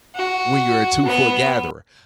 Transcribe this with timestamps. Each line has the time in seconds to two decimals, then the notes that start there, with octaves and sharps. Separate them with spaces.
0.15 F#4
1.05 B3